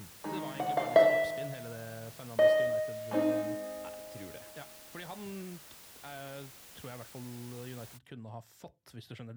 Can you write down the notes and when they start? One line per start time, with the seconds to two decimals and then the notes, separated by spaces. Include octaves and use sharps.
0.24 D#3 G#3
0.60 F#5
0.77 F5
0.96 E5
2.39 D#5
3.11 G#3 C4 D#4